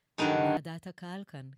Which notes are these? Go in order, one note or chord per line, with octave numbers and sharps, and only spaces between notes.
G2 D#3 F#3 D#4